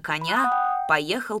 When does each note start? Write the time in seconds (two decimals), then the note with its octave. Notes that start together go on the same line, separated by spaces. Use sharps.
0.21 B5
0.29 F#6
0.37 D#6
0.44 F#5
0.52 G5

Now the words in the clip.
коня, поехал